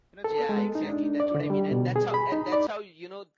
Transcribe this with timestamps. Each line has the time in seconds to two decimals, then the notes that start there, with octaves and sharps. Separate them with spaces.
0.24 A4
0.49 G#3
0.75 D#4
0.90 D4
1.20 D5
1.35 D3
1.50 G3
1.71 B2
1.96 G#4
2.14 B5
2.32 D#4
2.52 D5